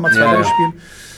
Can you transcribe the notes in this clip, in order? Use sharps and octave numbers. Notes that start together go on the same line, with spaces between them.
G6
F#6
C6
C#6
A#5